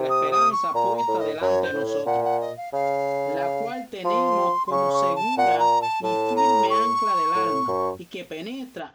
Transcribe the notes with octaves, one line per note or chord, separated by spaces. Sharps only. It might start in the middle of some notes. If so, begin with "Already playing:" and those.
Already playing: C3
D#6
D#6
C#6
A#2 A#5
A#5
A2
D#5
F#2 C#5
C5
A2
C#5
A#2 F#5
F#5
D#5
F5
C#3 F5
F5
F3 C6
C6
C#3 C#6
C#6
A5
A#2 F#5
A#5
A5
A2 A5
A#5
C#6
A2
F#2